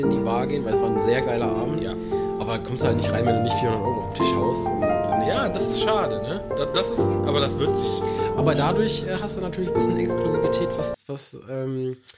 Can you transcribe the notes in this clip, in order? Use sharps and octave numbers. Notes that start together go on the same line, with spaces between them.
A2 G3 A#3 A#4
G4
A4
A4
A2 F3 A3
G4
G2 D#3 A#3 A#4
D5
F5
A5
A#5
C3 F3 A3 C6
A#5
G5
D#5
F5
G5
D#5
A#2 A3 G4
A4
D5
C5
A#4
G2 F3 A#3 G4
G4
A4
A4
A4
F2 D3 A3
A#4
A#4
A#2 F3 A#3 A4
C5
A#4
A4
A#4
C5
D5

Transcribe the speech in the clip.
in die Bar gehen, weil es war ein sehr geiler Abend. Ja. Aber kommst halt nicht rein, wenn du nicht 400 Euro auf dem Tisch haust. Und Ja, das ist schade, ne? Das, das ist, aber das wird sich. Aber dadurch äh, hast du natürlich ein bisschen Exklusivität, was, was ähm,